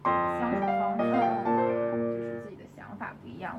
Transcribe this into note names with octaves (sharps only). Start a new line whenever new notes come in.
F2 C6
G3
G5
F5
A#2 D#5
F5
G5
A#2 A5
C5
D5
A#2